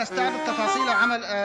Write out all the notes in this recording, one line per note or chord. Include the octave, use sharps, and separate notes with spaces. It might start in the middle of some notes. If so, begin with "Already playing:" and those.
F#3
D#4
D4
G4
C6
F6